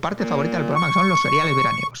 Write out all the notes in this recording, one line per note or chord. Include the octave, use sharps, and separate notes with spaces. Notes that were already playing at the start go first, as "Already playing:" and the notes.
A#2
C#6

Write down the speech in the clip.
parte favorita del programa, que son los seriales veraniegos.